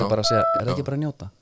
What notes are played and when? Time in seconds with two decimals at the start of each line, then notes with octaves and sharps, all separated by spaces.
0.25 E5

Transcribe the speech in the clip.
var bara að segja, er það ekki bara að njóta?